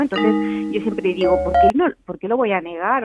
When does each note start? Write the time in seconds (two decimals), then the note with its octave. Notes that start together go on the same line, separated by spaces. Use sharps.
0.14 G#3 D#4 A#4
1.21 D2 C#5
1.54 F5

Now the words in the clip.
Entonces, yo siempre digo, ¿por qué, no, ¿por qué lo voy a negar?